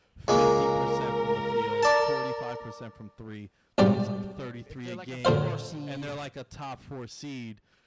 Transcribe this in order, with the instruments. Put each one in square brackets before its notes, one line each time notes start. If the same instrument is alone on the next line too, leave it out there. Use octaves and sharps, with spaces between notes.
[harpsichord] C#2 G#3 A#3 [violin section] A#4
[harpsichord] D5 A5
B1 G#2 G3 G4 D5
A#2 D3 C5 F5